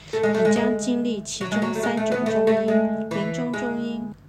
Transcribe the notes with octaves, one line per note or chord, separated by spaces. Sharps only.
A3
G#3
A3
G#3
G#3
F#3
G#3
F#3
A3
G#3
A3
B3
A3
A3
G#3
E3
G#3